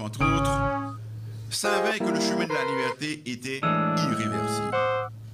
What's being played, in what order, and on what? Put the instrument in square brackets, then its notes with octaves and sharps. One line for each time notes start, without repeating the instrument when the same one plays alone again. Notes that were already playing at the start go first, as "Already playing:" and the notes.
[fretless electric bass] G#1 C#3 [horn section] C#4 [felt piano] D#6 D7
[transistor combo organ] F4 G4 G#4 C5 D#5
G3 A#3 E4
A#4 B4 C6
[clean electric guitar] A2 G#3 [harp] E3 [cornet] D4 [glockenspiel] E6
[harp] D#5
[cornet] G#4
[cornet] C5 [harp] F#5 D6 D#6